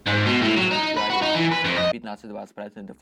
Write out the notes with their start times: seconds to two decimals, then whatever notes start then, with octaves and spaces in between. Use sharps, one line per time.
0.07 G#2
0.26 B2
0.42 A2
0.57 F#3
0.71 D#4
0.97 B4
1.10 F#4
1.22 D#4
1.35 E3
1.52 B4
1.65 F2
1.77 D#5